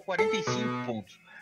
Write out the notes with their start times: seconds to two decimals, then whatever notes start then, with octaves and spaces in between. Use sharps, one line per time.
0.18 A4
0.47 B2